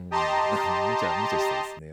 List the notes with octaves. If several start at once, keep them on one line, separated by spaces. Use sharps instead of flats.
G4 D#5 A5 A#5 C6